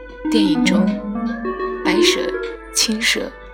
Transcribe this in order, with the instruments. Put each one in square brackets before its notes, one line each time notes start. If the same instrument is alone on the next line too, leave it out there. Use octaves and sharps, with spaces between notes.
[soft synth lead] D#4
D#4
D4
B3
F#3
G#3
A#3
F#4
F#4
D#4
F4
F#4
A#4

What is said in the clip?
电影中，白蛇、青蛇、